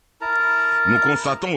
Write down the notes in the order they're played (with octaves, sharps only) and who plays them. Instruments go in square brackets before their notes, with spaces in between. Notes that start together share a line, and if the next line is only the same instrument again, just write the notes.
[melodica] E4 A#4 A5 A#5